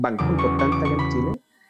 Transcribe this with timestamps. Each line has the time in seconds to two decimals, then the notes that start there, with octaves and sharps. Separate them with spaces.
0.19 E2 C#3 F#3 D6
0.38 C#6
0.59 C#6
0.72 D6
0.85 C#6
0.99 B5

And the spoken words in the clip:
banco importante acá en Chile,